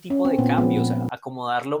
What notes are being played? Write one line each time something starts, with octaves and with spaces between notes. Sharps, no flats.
C#4
C4
A#2 B3
F3 G#3 B3
A#2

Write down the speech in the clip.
tipo de cambio, o sea, acomodarlo